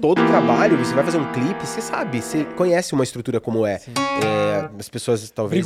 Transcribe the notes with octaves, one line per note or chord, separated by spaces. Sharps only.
E3 A#3 B3 E4 F4 G4
C#4
D#3